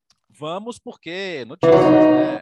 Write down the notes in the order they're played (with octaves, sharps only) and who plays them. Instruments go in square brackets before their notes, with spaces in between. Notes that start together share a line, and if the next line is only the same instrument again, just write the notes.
[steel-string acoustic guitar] E3
F#3
D#4